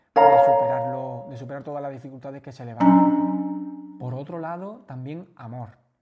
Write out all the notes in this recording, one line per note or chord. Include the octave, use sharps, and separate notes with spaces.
C#5 F5 A#5
F#3 C#4 D4 G#5 A#5